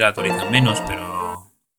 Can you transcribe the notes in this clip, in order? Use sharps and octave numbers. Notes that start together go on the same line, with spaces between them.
F3 A#3
A5
A#5
A5
F3 A#3 D#4 A#5
A3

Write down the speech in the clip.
la actualizan menos, pero,